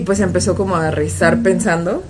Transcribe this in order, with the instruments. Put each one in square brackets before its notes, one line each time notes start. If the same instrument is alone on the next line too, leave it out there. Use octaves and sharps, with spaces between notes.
[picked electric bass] F#2 C#3 B3
F#2 D3
A#3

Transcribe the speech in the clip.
pues empezó como a rezar pensando,